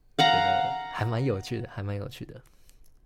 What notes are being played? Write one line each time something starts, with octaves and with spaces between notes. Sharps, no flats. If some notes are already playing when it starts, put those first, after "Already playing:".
F5 F#5 A#5